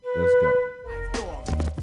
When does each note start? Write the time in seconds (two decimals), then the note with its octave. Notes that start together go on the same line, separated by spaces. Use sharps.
0.02 B4
0.82 A#4